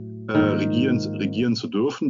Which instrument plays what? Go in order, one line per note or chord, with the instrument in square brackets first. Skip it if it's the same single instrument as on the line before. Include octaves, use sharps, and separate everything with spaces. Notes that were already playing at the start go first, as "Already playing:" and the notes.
Already playing: [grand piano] A2 F#3
[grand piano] G#2 F3 A#3 [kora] D#3